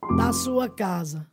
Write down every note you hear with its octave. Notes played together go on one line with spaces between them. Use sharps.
C6
F1 D6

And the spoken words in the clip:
Da sua casa.